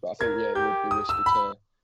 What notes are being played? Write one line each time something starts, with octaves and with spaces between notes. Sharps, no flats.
A#4 G#6
G4 G6
D#6
E6
B5